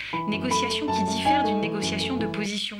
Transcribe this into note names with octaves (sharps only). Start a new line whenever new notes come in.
E3 B5
F#2
A3 B5
A3
F#2 A5
F#2
D#4 G#5
A3
E3
F#2
A3
E3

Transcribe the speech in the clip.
négociation qui diffère d'une négociation de position.